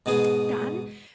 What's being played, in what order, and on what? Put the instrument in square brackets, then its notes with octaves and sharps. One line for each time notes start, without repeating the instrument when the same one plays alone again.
[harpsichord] G#2 B2 B3 G#4